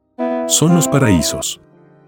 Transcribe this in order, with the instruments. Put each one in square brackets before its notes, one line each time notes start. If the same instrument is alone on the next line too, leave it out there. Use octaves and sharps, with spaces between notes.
[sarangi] B3 [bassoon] E4
[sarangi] C4 [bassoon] F4
[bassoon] E4
D#4
E4